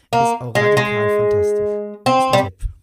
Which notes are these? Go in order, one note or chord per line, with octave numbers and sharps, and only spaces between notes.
A#3
G#3
G#3
C4
G3